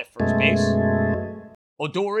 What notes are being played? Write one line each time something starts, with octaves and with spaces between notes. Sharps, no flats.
F#2 B2 G#3 A3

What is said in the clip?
at first base, Odor